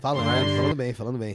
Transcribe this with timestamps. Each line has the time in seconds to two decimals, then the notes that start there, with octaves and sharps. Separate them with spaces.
0.15 G2 D3 G3 D4 C6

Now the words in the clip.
Falando, Mas... falando bem, falando bem.